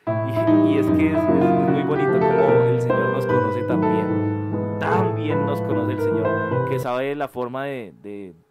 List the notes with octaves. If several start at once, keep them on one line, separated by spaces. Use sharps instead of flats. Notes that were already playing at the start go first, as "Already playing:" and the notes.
A2 E4
E4
E3 G3 D#4
F#2 D#4
E4
C#3 F#3 A#3
F4
C#3 F#4
G4
F3 A3
A4
A#4
A4
B2 A#4
G3 B3 C5
G#2 B4
D#3 F#3 A3
A4
G#2
E3 G#3 B3
G#4
A2 A4
F3 G#3 B4
G#2 B4
A#4
E3 A3
C5
C3 B4